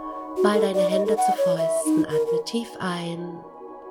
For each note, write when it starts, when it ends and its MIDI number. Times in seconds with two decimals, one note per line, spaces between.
0.37 0.48 66
0.53 0.66 69
0.74 0.90 74
0.90 1.03 75
1.06 1.14 69
1.17 1.33 78
1.38 1.56 73
1.57 1.80 76
1.85 2.01 63
2.12 2.26 70
2.27 2.39 70